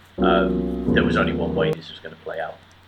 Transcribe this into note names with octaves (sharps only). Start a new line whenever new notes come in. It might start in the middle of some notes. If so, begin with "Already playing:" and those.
B1 B2 A#3 C#4 F4
D#2 C#3 F3 G#3 B3
D#3 G#3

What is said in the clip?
Um, there was only one way this was going to play out,